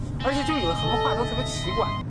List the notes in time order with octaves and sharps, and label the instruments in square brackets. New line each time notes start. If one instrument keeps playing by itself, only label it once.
[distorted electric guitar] C4 [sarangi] G#5
[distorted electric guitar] D#5
[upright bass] B2 [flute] A4
[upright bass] C#3 [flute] E5
[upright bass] G2 [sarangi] C6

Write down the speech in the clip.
而且就有很多话都特别奇怪，